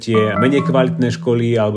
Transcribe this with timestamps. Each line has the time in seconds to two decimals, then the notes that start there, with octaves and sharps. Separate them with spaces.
0.14 F#3
0.36 F3
0.59 E3